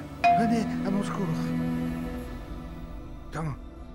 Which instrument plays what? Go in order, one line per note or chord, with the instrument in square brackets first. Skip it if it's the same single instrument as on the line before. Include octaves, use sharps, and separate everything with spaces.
[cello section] E3 B3 [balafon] F5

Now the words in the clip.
Venez à mon secours. Attends,